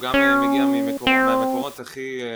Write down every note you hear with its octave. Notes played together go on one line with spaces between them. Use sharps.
C#4
C4